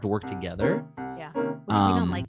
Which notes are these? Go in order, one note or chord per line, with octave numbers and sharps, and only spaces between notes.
C2
C3 D#3 A#3 C#4
C2
C3 D#3 A#3 C#4
C2
C3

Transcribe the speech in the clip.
to work together, Yeah, which we um, don't like